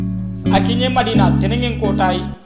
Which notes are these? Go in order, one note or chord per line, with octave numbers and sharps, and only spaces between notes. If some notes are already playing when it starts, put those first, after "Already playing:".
Already playing: A1 A2 F#3 C#4
A1 A2 F#3 C#4
C#2 C#3 G#3 B3 D4
C#2 C#3 G#3 B3 D4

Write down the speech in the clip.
akinye madina tenengen kotai